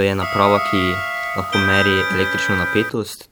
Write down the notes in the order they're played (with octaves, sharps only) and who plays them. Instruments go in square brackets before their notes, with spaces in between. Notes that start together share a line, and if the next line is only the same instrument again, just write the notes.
[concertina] E5 F5 C#6 [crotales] D#6
[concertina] C#4 B4 [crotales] G6 D7 G7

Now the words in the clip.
je naprava, ki lahko meri električno napetost,